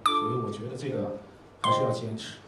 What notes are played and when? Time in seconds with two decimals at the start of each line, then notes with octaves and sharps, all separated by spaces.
0.05 D4 F4 A4 D6
0.86 D4 G4 C5
1.64 F4 C5 D#5 G5 C6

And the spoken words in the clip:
所以我觉得这个还是要坚持。